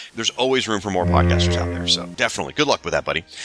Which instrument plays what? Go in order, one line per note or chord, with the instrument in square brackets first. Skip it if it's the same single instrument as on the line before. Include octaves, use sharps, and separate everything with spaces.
[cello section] F2